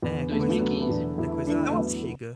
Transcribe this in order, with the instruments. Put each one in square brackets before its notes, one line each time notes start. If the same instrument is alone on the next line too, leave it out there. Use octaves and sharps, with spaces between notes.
[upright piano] E2 [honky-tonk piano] B3
[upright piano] D3 [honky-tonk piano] A3
[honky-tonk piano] B3
A3
[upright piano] F#3 [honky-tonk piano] B3
[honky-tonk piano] B3
[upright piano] E2 [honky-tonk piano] D4
[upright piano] E2 [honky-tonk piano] E4
[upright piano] D3 [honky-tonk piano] D4
[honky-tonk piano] A3
[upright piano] F#3 [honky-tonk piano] B3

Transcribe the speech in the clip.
É, 2015. Coisa, é coisa Então, assim, antiga.